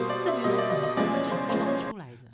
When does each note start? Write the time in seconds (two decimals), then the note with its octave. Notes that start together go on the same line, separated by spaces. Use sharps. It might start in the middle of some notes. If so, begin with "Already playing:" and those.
Already playing: B2 G3 A#3 C5
0.10 D5
0.27 E5
0.44 B2 G3 A#3 D#5
0.58 D5
0.70 D#5
0.83 D#5
0.97 E2 C#3 F3 G#3 D5
1.14 C#5
1.31 C5
1.49 E2 C#3 F3 G#3 C5
1.66 C#5